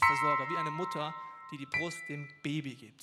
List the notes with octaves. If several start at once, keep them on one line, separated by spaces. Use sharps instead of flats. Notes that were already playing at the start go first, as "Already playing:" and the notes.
A#5 C6 E6 B6 C#7
B6 D7